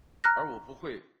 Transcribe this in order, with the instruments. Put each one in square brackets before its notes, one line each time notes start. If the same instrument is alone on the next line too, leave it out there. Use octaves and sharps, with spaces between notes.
[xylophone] A#5 F6 F#6 A#6